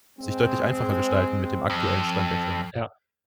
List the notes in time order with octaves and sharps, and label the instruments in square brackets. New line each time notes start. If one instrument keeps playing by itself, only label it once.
[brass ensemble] G#3 C4
[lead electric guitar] F2